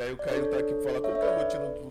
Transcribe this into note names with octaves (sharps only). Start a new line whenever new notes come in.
D5
D4 A4 C#5
C#5 E5
E5
B4 D5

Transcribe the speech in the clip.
aí o Caio tá aqui pra falar como que é a rotina do